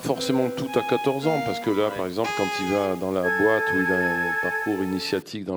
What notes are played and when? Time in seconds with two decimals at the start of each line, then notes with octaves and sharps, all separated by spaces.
0.13 C4 B4
0.67 G#5
1.21 A#3 F5
1.64 B5
2.24 G#4
3.23 A4 G#5 G#6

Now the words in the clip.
forcément tout à 14 ans, parce que là, Ouais. par exemple, quand il va dans la boîte où il a un parcours initiatique dans